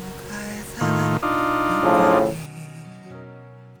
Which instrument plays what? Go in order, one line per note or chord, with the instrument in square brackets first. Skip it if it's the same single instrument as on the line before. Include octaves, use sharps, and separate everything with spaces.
[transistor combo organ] A2 D#3 F4
D4 D#4 F4
[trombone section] A2 C#3 F3